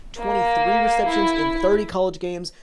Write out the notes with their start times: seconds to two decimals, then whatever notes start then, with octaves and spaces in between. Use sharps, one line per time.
0.17 A#3
1.06 E4